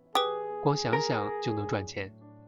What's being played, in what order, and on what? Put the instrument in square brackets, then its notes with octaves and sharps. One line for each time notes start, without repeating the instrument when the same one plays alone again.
[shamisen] G4 [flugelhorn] G#4 [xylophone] B4 D#6
[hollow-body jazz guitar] A#4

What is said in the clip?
光想想就能赚钱，